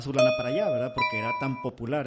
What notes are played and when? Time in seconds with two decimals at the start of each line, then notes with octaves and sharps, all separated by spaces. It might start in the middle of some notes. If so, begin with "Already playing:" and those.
0.19 D#5
0.98 B5 D7